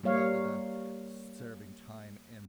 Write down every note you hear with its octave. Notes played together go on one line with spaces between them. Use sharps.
G3 A#3 C#5 F5